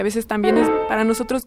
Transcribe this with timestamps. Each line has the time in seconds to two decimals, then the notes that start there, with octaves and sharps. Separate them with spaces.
0.44 F#4
0.50 C5
0.56 D#4
0.62 A4